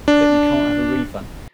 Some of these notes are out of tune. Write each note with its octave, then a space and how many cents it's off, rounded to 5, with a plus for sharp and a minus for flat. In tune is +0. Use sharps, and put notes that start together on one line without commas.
D4 -5